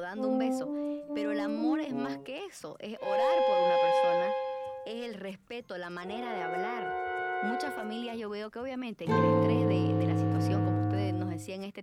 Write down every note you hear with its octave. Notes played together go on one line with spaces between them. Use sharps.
C4
D4
D4
D#4
C#3
C5 G#5
F#4 A4 A#4 C5 E5 F#5
D#2 G#2 E3 C#4 A4 C5